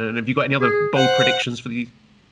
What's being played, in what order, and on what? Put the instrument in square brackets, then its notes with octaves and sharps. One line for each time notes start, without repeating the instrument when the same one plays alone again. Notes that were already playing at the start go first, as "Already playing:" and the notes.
[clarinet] G#4
[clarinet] C5 [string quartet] F#5